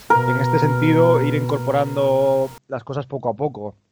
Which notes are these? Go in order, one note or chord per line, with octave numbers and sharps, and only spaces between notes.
B2 A#4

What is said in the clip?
en este sentido, ir incorporando las cosas poco a poco.